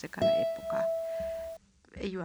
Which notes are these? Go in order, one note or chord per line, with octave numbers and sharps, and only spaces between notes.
E5